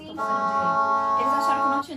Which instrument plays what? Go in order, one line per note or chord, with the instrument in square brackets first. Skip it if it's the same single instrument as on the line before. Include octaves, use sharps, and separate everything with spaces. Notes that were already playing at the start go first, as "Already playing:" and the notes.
[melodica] A3 C#4